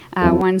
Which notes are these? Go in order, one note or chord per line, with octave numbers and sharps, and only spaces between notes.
F#3 C4 E4 A4